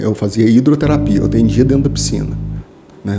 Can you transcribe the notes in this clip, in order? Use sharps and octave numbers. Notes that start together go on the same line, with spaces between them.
G#1 D4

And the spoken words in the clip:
Eu fazia hidroterapia, eu atendia dentro da piscina, né?